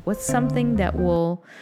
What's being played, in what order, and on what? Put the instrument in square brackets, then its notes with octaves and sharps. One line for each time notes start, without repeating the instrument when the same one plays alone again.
[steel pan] C5
[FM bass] D3 [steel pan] C4 C5 E5
[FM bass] D#2
[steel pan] B3 G5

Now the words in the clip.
What's something that will